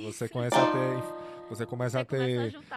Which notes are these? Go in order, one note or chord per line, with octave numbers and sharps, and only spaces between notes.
F3 D#4 D5